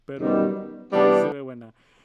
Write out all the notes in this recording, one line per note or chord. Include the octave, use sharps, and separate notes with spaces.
F#2 D#3 G3 B3
E3 G3 B3 D4